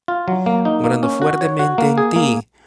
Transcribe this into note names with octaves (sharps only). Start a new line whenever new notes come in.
F4
F#3
A#3
D#4
A#3
C#4
F#4
C#5
F#4
A#3
G#4
A#3